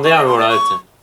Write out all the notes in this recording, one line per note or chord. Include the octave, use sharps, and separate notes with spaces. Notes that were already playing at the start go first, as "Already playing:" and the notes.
C#6
D#5
C6
D5
C#6